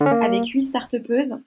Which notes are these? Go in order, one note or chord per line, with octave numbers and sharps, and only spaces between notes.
D3
C#4
A#3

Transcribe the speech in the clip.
avec 8 start